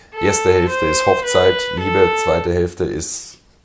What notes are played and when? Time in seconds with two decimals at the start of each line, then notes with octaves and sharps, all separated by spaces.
0.14 A4
0.69 C5
1.24 B4
1.80 A4